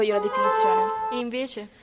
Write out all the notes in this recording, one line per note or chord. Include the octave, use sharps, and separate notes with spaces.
G#4
B4
C5
A4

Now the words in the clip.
io la definizione. E invece?